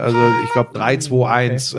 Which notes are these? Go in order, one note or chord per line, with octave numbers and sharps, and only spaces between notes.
A#4